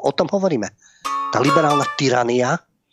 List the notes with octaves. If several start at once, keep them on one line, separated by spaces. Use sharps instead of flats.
C#4 A4 D#6 F6
A3 B3 C#5 F6
D5 A5 D6
D5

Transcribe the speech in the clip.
O tom hovoríme. Tá liberálna tyrania,